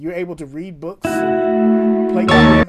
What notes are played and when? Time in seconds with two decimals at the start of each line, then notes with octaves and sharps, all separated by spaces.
1.05 A3 E4 F#4
2.28 D#2 G4 C#5 A5 D6 E6